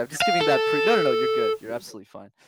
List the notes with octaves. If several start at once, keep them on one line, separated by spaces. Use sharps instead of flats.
F5
A4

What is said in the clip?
I'm just giving that pre. No, no, no. You're good. You're absolutely fine.